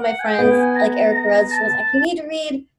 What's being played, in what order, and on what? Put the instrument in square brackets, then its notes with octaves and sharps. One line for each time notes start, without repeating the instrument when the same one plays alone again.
[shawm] F#5
G#5
G5
[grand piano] B3
[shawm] G#5
A#5
A#5
A5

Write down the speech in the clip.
my friends, like Erica Rhodes, she was like, you need to read